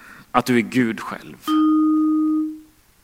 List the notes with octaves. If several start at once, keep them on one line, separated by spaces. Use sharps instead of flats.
D#4